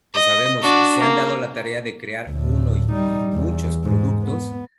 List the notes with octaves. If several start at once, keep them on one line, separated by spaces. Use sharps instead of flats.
D#5
D4 F#4
A#3
D2 A2
G3 D#4
E2
G#2
B3